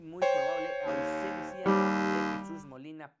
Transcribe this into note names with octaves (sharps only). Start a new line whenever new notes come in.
C5 C#5 G5
D#2
D#2 G3